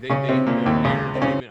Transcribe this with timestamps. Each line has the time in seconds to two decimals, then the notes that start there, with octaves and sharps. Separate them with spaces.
0.09 C#3 C#4
0.28 C3 C4
0.47 A#2 A#3
0.66 D#2 D#3
0.85 C#2 C#3
1.15 C4
1.22 C#3 C#4